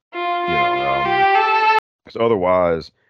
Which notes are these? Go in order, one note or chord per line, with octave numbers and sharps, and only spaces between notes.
F4
F4
F4
G4
A4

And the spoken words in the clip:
you know, um, because otherwise,